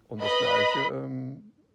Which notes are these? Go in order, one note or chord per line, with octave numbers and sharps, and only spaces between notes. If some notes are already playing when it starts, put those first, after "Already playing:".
B4 D#5 B5